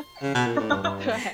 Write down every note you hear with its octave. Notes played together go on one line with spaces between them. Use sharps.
C#3
B2
A#2
A2
G2
G2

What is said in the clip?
对，